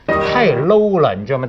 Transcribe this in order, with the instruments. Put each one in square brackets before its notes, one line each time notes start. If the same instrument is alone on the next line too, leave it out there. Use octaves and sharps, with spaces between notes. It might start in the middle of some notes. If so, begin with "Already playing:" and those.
[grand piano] D#3 G3 D#5